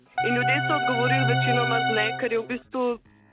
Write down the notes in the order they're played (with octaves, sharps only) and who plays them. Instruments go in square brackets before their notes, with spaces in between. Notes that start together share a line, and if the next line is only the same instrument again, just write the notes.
[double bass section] C3 [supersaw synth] F#5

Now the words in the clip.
In ljudje so odgovorili večinoma z ne, ker je v bistvu